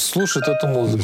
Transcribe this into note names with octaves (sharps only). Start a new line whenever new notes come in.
G6
F6
D#5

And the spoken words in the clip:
слушает эту До музыку.